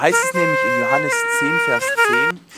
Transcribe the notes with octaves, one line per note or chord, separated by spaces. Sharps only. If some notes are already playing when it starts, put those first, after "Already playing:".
A#4
C5
C5
A#4
C5
C#5
A#4
G#4
A#4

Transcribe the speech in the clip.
heißt es nämlich in Johannes 10, Vers 10,